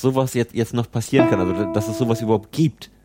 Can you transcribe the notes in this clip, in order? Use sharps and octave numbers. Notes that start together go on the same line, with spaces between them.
E4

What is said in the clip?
sowas jetzt, jetzt noch passieren kann, also dass es sowas überhaupt gibt.